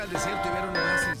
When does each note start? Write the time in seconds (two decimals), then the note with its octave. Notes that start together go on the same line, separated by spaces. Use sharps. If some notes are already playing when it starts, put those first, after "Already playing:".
0.15 G3 F4 G4 C6
0.75 C#4 G4 B4 C5 A6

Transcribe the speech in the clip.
al desierto y ver un oasis